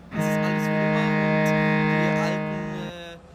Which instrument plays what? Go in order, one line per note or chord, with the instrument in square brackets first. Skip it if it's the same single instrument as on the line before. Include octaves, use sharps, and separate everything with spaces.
[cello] D#3 G#3